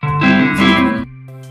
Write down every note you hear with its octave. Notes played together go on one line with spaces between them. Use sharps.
D3
G3 C4 E4
D3
G3 C4 E4
A2